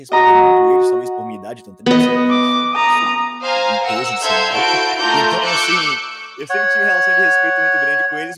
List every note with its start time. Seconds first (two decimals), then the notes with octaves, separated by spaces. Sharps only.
0.12 F#4 D#5 A#5 D#6
1.86 B3 D#5
2.30 D6
2.73 A#5 D#6
3.42 C5 F5 G#5 A#5
3.83 A#4 F#5 E6
4.22 A4 C5 E5 F5 G6 G#6
4.53 E4 F#4 A4 F5 G6 D7
4.98 A3 F4 A#4 A#5 D6 G6
5.42 C#6 D6 E6 F#6 G6 C#7
6.50 C#5 F#5